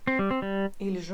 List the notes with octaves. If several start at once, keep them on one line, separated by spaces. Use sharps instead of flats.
C4
G3
C4
G3